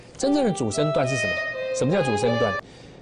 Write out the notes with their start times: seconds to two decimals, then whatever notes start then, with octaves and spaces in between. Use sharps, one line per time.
0.22 G4
0.71 E5
1.05 D#5
1.53 C5
1.92 G#4
2.25 D5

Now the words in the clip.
真正的主升段是什么？什么叫主升段